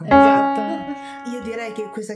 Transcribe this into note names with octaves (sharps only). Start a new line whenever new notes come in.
C#4